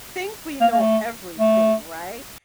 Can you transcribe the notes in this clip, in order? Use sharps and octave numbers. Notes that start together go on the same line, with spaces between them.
A#3
A#3
A3
A3